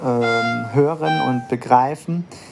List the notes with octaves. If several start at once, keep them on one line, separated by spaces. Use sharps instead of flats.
F5
G5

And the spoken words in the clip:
ähm, hören und begreifen,